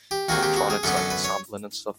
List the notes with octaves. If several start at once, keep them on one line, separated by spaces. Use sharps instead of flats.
G4
D#2 D#3 G#3 C4 F#4
G4
F#4
G#4
F#2 D3 F#3 B3 A4
A4
B4
C#5